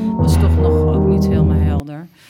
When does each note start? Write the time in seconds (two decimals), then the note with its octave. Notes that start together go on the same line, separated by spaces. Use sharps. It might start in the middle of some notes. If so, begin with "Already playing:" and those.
Already playing: F#3 A3
0.19 E2
0.57 D#3
0.94 G3
1.32 E2